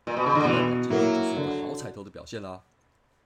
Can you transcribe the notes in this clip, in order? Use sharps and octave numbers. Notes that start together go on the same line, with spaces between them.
A#2
B2
C#3
D3
B2 E3
F#3 A#3 E4
D3